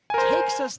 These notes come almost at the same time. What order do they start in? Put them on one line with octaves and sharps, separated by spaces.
G#5 A#4 C5